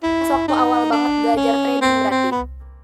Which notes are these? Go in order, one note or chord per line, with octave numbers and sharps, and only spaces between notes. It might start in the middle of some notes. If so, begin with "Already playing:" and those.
E4
D#4
D4
C#4
C4
C4
B3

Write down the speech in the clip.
Waktu awal banget belajar trading berarti?